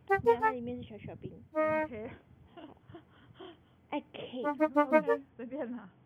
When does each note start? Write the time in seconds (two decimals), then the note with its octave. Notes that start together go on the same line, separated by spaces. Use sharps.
0.09 G4
0.25 A#4
0.41 A4
1.53 D#4
4.42 D4
4.58 D#4
4.75 D4
4.91 D#4
5.07 A#4 D5